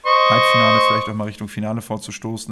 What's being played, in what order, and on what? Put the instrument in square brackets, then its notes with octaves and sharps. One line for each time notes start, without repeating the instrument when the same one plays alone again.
[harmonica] C5 D#5 C#6